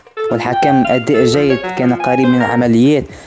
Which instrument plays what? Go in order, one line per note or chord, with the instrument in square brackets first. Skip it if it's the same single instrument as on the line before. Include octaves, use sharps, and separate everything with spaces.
[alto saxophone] A4
F4
G5
F5
A4
F3
C#5
F#3
F3
G#5
C5
A#4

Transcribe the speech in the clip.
والحكم اداء جيد كان قريب من العمليات